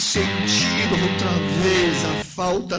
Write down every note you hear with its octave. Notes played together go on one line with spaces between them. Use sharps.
F2
G2
G#2
F2
G2
F2
G2
F2
G2
G#2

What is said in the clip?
sentir outra vez a falta